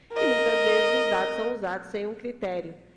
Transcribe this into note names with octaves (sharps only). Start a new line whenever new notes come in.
A#4 D#5